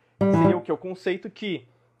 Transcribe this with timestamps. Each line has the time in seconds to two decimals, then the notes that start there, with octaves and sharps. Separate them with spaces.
0.21 G3
0.33 E3
0.44 G3